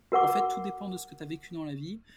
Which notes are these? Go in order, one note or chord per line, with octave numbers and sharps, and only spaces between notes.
F#4 A#4 F#5 D6